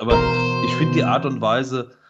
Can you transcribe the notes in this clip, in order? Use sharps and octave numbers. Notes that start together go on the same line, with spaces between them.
B2 E3 A#4 C5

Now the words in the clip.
Aber ich finde die Art und Weise,